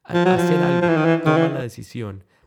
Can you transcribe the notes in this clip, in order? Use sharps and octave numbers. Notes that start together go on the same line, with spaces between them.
F3
F#3
F3
F3
E3
D#3
E3
D#3
E3